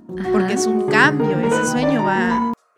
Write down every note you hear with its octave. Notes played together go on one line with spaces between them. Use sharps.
F#3
B2 F#4
B2
G#3 F#4
G#3
D3 G#4
D3
D#3 A#4
A#3
A#4
D#4 B4
D#3
D4 D5
B2 A#5
A#3
A#3 B5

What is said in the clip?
porque es un cambio, ese sueño va,